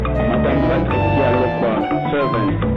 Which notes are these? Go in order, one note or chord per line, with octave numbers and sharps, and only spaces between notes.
D#5
E3
A#2 D5 A5
F#5
C6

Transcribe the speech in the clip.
Madame Patricia Lokwa, servant,